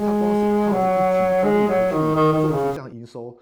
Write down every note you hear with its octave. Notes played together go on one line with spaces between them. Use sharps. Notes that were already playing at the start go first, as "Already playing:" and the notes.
Already playing: G#3
F#3
G#3
F#3
D#3
D#3
D#3
C#3